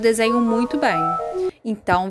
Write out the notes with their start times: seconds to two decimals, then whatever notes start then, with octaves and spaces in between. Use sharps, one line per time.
0.24 B4 C#6
0.47 B4 A#5 D#6
0.68 B4 D#5 A5
0.90 E5 F#5 G5 E6
1.19 A#4 D#5 F5
1.33 F#4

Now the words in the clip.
desenho muito bem. Então